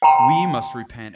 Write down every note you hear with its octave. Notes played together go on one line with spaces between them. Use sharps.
G5 A#5 C6